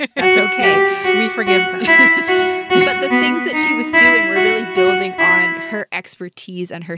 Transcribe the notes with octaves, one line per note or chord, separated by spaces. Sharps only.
F#4
G4
F#4
F#4
E4
F#4
F#4
B3
D#4
E4
F#4
F#4
E4